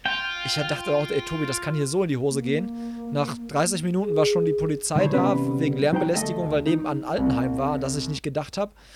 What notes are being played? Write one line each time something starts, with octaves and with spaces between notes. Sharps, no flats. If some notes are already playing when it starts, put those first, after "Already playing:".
F4 G5
A#3
G#4
D3 G3 D#4 C5 C#5
C3 G3 B3 C#4 B4
F#3 D#4 C5 F#5 G5
D3 A3 A4 D#5
D2
D#4
C2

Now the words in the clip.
ich dachte auch, ey Tobi, das kann hier so in die Hose gehen. Nach 30 Minuten war schon die Polizei da wegen Lärmbelästigung, weil nebenan ein Altenheim war, an das ich nicht gedacht habe.